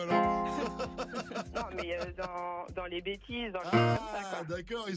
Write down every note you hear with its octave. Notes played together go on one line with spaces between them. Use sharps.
F3 G#3 C4 F4
A#2 A#3 D#4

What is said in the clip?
alors Non, mais euh, dans, dans les bêtises, dans les trucs comme ça, Ah d'accord, ils